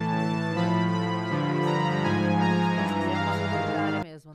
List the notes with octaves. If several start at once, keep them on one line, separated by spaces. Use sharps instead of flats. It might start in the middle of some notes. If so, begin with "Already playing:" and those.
Already playing: A2 E3 A5
A5
A2 F3 B5
B5
G2 D3 F3
A#5
G#2 F3 G#5
A#5
G2 E3
F5
G#2 D#3 F5